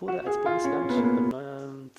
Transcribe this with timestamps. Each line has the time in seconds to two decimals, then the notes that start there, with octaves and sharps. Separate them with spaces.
0.08 F#4
0.26 G#4
0.46 F4
0.64 C#4
0.82 C#4
0.89 B3
0.97 A#3
1.04 B3